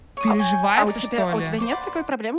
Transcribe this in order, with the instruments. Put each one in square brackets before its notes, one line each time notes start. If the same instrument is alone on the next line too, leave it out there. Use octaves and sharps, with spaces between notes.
[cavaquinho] C#5 D#6
C#5 G5 G#5
D#4 D5
F#4
C5 C#5 D6
B4 D5 F#5 C6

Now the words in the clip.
переживаются, тебя, что а у ли. тебя нет такой проблемы?